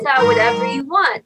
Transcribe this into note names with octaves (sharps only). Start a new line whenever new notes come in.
G#2 D#3 F#3 A#4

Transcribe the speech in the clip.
out whatever you want.